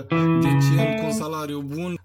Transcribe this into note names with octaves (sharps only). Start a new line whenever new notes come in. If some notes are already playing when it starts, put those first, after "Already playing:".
E3
C#3
A3